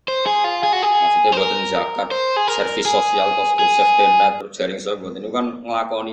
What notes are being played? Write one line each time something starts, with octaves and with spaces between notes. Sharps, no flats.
C5
G#4
F4
G#4
F#4
G#4
C5
A#4
C5
G#4
A#4
G#4
G#4